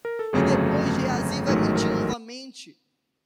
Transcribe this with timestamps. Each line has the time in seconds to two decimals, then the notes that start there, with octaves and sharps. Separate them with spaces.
0.05 A#4
0.19 A4
0.33 G1 F2 C#3 F#3 A3 G#4
1.48 A1 G#2 D#3 F#3 A3
1.76 A#4